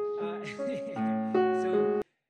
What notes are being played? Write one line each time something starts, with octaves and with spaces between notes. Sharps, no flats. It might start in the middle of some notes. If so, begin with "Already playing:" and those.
Already playing: G#4
G#3
C#4
A2
F#4
G#3